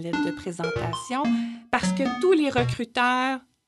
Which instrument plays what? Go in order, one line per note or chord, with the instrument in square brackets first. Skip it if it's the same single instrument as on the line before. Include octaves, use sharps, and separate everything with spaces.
[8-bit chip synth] D4
A#4
A#2
C6
A#3
F#3
B3
B2